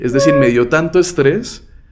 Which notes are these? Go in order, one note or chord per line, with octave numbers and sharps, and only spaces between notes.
C#5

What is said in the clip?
Es decir, me dio tanto estrés